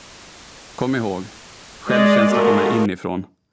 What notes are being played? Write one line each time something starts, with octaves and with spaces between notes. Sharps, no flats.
G#3 D5 D#5
G#3 A3 F4 F#4 A#4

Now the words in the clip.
Kom ihåg, självkänsla kommer inifrån.